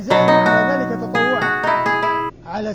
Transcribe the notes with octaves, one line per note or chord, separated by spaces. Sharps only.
B2 F#3
D#4
F#4
G#4
F#4
D#4 E4
G#4
E4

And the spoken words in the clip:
زائد على ذلك تطوعا على